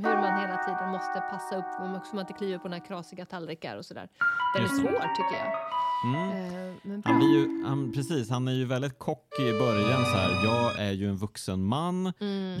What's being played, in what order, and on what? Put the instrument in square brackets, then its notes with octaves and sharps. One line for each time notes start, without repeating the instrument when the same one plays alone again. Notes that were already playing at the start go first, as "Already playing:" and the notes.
[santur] D#4 F#4 G4
[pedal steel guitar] F6
B5
C#5
C#4
G4
A#5
C#5
E5
D#6
B5
E5
[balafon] C#4 E4
[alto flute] A4 [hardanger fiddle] D5
[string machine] G2 B2 B3 [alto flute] G#3 [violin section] D#6
[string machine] G#6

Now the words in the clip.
hur man hela tiden måste passa upp så man inte kliver på några krasiga tallrikar och sådär. Den Just är det. svår tycker jag. Eh, men bra. Han, blir ju, han, precis, han är ju väldigt cocky i början. Så här, jag är ju en vuxen man, Mm.